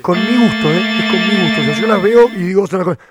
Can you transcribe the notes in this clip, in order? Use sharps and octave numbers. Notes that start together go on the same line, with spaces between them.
A3 A#3 A6